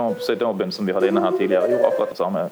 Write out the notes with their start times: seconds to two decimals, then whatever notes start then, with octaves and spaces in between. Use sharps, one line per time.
0.08 B4
1.00 F#4
1.10 E4
1.14 F4
1.30 F#4
1.40 G#4
1.50 C#5
1.60 D#5
1.70 D5
1.81 C#5
1.90 C5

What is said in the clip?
Seydobin, som vi hadde inne her tidligere, gjorde akkurat det samme.